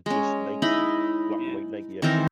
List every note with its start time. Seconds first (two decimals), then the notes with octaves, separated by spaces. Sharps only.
0.06 G#3 C#4
0.62 D#4 E4 B5
2.02 D#3 E3 C4 A#4